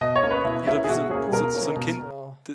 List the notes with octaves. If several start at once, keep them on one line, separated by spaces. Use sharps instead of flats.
B2 D#5
C#5
A#3 C#4
B4
B2 E4
A#3 C#4 E4
G#4
B2 F#4
A#3 C#4 G#4
B2 A#4
A#3 C#4
B2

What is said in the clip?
Ja, Oder wie so ein, so, so ein Kind,